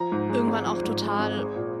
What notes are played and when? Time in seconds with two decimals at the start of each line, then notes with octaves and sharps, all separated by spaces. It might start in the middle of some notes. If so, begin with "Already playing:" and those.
Already playing: F3 A#5
0.12 G#2
0.30 G#3
0.47 G#1
0.66 F3
0.84 G#2
1.02 G#3
1.19 G#1
1.38 G#3
1.56 A#2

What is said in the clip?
irgendwann auch total